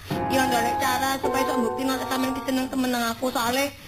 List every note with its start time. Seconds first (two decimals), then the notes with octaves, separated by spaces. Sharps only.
0.11 G#1 F2 G#5
1.23 B3 F#4 A4 C5
1.91 A#3